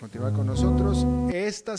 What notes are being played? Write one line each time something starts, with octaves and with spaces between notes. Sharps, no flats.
G#2
D2 B3
B3